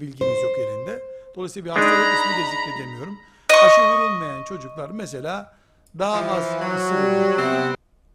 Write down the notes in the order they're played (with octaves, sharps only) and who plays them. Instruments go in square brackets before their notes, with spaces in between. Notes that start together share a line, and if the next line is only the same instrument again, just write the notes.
[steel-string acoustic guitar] C5
[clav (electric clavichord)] G#3 D4 D#4 [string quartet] A#5 B5
[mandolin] D#5 C#6
[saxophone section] E3 F3
F#3
[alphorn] G3
[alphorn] C3 [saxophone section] B3 C4